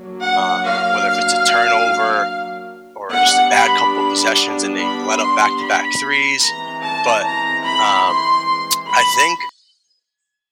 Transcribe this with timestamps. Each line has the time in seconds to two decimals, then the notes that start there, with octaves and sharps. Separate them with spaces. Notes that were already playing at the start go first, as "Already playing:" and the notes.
Already playing: F#3 A#3 D4
0.23 F#5
0.64 F5
3.11 G3 B3 D4 F#5
3.52 B5
3.93 B5
4.76 B5
5.17 C6
5.59 B5
6.40 E3 G#3 C4 A#5
6.82 A5
7.23 A#5
7.64 B5
8.05 C6
8.87 B5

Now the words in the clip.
Um, whether if it's a turnover or just a bad couple of possessions and they let up back to back threes, but um, I think